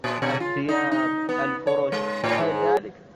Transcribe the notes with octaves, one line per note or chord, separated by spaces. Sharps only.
A#2
B2
F4
D#4
D#4
B3
C#5
G#3
A2
G#2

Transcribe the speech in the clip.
الثياب الفرش وغير ذلك.